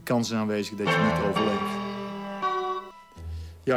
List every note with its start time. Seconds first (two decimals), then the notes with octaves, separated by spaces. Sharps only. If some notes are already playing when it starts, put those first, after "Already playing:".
0.86 D#2 A4 C5
1.36 G3
2.42 F#4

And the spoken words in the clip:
kans is aanwezig dat je het niet overleeft. Ja,